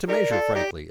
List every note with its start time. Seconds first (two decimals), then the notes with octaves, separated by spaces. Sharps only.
0.08 D#4 G4 A#4 D5
0.31 F4 A4
0.55 D#4 G4